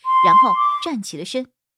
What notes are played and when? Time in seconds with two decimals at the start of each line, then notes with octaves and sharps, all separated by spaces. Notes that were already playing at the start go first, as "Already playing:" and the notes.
0.06 C6
0.56 D6